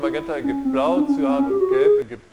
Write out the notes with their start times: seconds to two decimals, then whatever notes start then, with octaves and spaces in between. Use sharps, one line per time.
0.03 E4
0.44 C#4
0.65 C4
0.87 C4
0.96 D4
1.08 C#4
1.18 C#4
1.28 C4
1.38 C#4
1.50 G4
1.60 F#4
1.71 G4
1.81 G#4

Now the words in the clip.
Magenta ergibt Blau, Cyan und Gelb ergibt